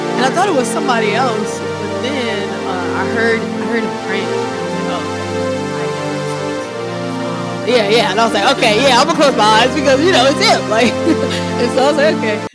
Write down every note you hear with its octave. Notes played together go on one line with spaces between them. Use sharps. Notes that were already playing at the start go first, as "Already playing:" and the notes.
Already playing: D3 F3 A#3 D4 G4 A4
C3 F3 A3 G4 A#4
A4 C5
G2 D#3 A3 A#4 D5
G4 A#4
G2 F3 A3 C4 G4 A#4
G4
A#2 A3 C4 A4
G4 A#4
G2 F3 C4 A4 C5
A4 C5
G2 D3 G3 D4
A#2 F3 C4 A#4 D5
G2 D#3 G3 D4 D5 F5
D5 F5
F2 D#3 G3 A#3 D4
C5 D#5
F2 C3 G3 C4
G2 F3 A3 C4 A4 C5
A4
A2 F3 A3 D4